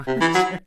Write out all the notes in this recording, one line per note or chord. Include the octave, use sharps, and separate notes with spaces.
C3
E3
F#3